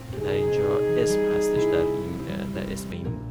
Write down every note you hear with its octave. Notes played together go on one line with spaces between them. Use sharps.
D#4 G#4